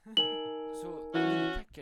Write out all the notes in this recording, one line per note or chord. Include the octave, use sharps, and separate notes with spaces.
D#4 A#4 G#5 F#7
E3 C#4 F#4